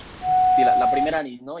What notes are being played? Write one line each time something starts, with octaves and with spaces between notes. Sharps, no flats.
F#5